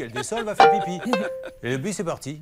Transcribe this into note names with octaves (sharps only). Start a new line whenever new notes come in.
A#4 D5 G5
C5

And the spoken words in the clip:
Elle descend, elle va faire pipi. Et le bus est parti.